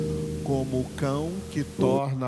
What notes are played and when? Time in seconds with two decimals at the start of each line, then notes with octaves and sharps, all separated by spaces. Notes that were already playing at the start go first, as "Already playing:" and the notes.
Already playing: E1 D#2 D#3 A#3
1.78 A#2 G3 C#4 G4